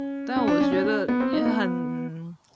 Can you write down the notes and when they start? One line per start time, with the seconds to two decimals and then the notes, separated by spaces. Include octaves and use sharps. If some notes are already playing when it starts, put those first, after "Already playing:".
Already playing: C#4
0.36 C#4
0.48 D4
0.60 C#4
0.72 C#4
0.84 C#4
1.08 B3
1.20 C4
1.33 D#4
1.45 B3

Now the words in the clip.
但我是觉得也很